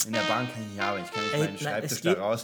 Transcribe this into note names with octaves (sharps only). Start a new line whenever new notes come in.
D#4
F4
A4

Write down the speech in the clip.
In der Bahn kann ich nicht arbeiten, ich kann nicht Mhm. Ey, meinen nein, Schreibtisch es, geht, da raus.